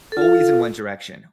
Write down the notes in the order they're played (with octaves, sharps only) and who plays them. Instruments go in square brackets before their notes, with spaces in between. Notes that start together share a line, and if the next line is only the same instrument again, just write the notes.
[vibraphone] A4
F4
F5